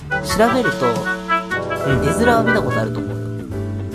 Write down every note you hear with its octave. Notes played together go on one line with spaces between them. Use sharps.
A2 F#3 G4 B4
F#4 A4
E4 G4
F#4
E4
F#4
E4
E2 B2 G3 F#4
E4
F#4
E4
F#4
G4 B4
C#5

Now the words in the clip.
調べるとうん。絵面は見たことあると思うよ。